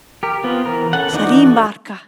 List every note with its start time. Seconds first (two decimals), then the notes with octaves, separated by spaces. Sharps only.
0.23 G4 A#4
0.44 B3 C4 F4
0.66 E3 A#4
0.93 C#4 A4 F#5
1.13 E3 D4 D#4 F#4
1.46 F#4 A4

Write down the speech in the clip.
Salì in barca